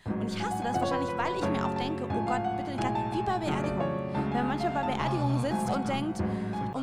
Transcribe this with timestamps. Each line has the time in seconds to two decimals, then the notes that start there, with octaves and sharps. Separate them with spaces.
0.06 A1 G#2 F#3
0.40 G#5
0.51 F#5
0.62 G#5
0.74 F#1 F2 F3 F#5
0.82 C#5
0.91 B4
1.08 B4
1.25 B4
1.42 F#2 C#3 F#3 A3 C#5
1.65 A5
1.76 A5
2.10 A1 G#2 F3 A3 G#5
2.27 F5
2.44 F#5
2.78 B1 A2 G#3 G#5
2.95 A5
3.12 G#5
3.46 F2 C#3 F#3 A3
3.64 D5
3.80 C#5
4.14 C#2 C#3 F#3 A3 A5
4.32 G#5
4.60 F5
4.72 F5
4.83 D2 C#3 G#3 A5
5.00 G#5
5.51 G#1 G#2 F#3 A3 G#5
5.68 F#5
6.19 A1 G#2 F#3
6.53 G#5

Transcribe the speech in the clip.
Und ich hasse das wahrscheinlich, weil ich mir auch denke, oh Gott, bitte nicht lachen. Wie bei Beerdigungen. Wenn man manchmal bei Beerdigungen Oh, sitzt furchtbar. und denkt, Furchtbar.